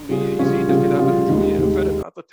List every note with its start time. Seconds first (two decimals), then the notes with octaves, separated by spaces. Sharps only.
0.09 C#3 G3 C#4 F4 G#4
0.38 C#3 G3 C#4 F4 G#4
0.68 C#3 G3 C#4 F4 G#4
0.98 C#3 G3 C#4 F4 G#4
1.28 D#2 D#3 G#3
1.58 D#2 D#3 G#3